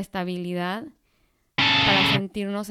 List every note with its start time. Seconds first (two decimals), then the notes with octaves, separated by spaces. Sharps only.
1.60 C#3 A4